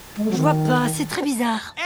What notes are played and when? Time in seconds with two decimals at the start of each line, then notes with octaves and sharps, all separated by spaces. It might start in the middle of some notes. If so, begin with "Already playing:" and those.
0.17 G#3
0.24 A3
0.31 F#3
0.38 D#3